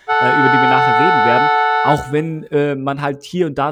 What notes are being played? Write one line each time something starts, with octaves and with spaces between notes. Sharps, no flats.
A4 F#5